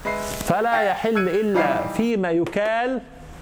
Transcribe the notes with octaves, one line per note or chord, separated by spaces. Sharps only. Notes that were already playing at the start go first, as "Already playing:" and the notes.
G#3 B4 E5 C7
F5 G5 A6 A#6
E6 F#6 G#6 C#7 D#7
E3 F3 G3 D#4 F5 C7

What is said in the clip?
فلا يحل إلا فيما يكال